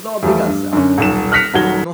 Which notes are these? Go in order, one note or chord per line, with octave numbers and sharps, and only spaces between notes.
E2 F3 G3 A3
G2
F#2 D3 C#4
D#1 B1 E7
F6 F#6 A#6 B6 C#7 F7
D#1 D#2 F#3 F#4 G#6 G7